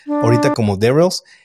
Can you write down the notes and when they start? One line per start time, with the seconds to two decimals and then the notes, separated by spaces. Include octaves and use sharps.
0.07 D4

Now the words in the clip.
ahorita como Darrells,